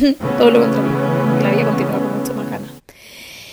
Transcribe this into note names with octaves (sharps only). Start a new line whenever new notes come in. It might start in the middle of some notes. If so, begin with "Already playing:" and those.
C#3 E3 A3 B3 C#4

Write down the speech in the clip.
Todo lo contrario, como que la vida continúa con mucho más ganas